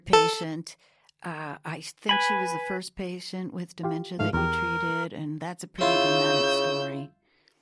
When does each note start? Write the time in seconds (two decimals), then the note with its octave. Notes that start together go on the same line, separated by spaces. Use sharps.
0.13 A4
2.09 B4 G#5 B5
3.83 F4 G4 F5
4.19 G#2 D#3 A3 F5
4.33 E2 G4 A#4
5.81 C#3 E4 F4 E6 G6